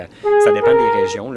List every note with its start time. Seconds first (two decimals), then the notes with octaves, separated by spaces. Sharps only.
0.25 G#4
0.63 A#4